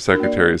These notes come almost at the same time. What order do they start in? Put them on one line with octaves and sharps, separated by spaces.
A#4 D4 F#4 A#3 D5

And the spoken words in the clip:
Secretary of